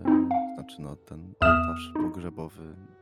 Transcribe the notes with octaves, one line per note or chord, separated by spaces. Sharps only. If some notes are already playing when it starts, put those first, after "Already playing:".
C4 D#4
F5
E2 B3 E5 D#6 F6 E7
D#4